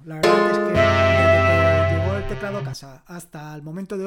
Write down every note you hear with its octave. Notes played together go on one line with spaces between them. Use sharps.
G#3 F4 A4
F#2 C3 E5